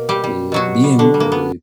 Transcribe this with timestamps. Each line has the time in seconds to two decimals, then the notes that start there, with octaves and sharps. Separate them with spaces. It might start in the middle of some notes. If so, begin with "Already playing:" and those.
Already playing: B2 A#3 A#4
0.09 G3 G4
0.24 G3
0.52 B2 F#3 F#4
0.84 G3
0.99 D3 D4
1.14 G3
1.20 A#3
1.32 B3